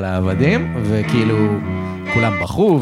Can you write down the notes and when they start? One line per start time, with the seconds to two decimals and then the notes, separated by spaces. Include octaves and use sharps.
0.24 E2
1.00 D#3 A3
1.59 F#2
2.05 D4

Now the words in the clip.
לעבדים, וכאילו כולם בכו,